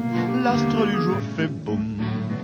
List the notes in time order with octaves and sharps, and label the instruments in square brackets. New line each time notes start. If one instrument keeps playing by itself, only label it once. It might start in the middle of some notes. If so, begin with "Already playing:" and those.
Already playing: [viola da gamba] A#3
[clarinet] F4
G4
[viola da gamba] A#3
[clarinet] G#4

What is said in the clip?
l'astre du jour fait boum.